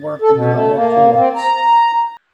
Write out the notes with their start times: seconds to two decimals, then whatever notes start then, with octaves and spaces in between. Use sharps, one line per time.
0.22 A4
0.33 B2
0.53 A3
0.75 A#3
1.15 C4
1.36 A#5